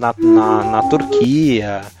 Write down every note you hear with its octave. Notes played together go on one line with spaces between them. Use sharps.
E4
F#4
G5
C#4
G#4